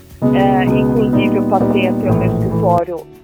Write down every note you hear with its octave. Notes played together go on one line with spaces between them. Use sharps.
C#2 B2 G#3 B3
C#2 B2 G#3 B3
A#2 G3 B3 D#4
A#2 G3 B3 D#4
A#1 A2 E3
A2 E3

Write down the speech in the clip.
é, inclusive eu passei até o meu escritório